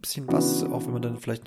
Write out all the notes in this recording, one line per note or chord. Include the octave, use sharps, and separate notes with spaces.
C#3 E3 B3 D4 F#4